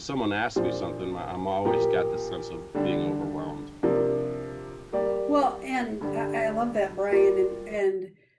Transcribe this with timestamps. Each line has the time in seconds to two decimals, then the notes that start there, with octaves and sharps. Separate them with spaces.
0.56 A#2 F3 D4 F4 C5
1.65 A#2 F3 A#3 G4 A#4
2.75 D3 G3 D4
3.83 C3 F3 A#3 D4
4.93 G3 A#3 G4 D5
6.01 G2 D3 G3 D4 G4
7.10 G3 A#3 F4 D5